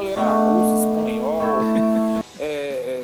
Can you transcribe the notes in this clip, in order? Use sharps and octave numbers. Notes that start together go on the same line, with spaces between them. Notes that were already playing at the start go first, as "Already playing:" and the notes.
Already playing: E4
B2 A3 D4
A3 E4 A4